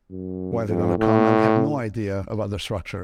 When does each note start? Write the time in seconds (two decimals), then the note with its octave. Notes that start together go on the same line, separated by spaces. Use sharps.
0.10 F#2
0.68 F2
0.98 A2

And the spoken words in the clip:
when they're going to come, and we have no idea about the structure.